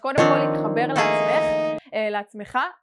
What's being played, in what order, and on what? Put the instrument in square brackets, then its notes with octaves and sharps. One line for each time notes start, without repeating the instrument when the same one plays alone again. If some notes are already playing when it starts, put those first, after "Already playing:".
[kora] D#3 F3 [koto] C4 D4 C#5
[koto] A3 A#3 G#4 [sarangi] D#4